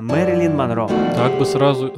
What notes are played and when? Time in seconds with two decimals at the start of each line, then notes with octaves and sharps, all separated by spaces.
0.09 F#2 E3 E4 D5 A5
0.88 D#2 B2 F3 A3 F#4 D5
1.17 G4 G#4 C5 F#5